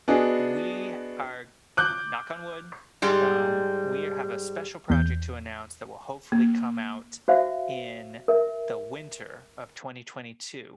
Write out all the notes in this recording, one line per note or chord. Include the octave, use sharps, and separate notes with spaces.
B3 D4 F#4 G#4 D#5
D6 F#6 G6
G#2 G3 G#3
E2 G6
A#3
F#4 C5 E5 F5
A#4 E5